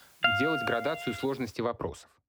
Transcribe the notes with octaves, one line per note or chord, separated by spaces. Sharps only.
F5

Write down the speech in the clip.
делать градацию сложности вопросов.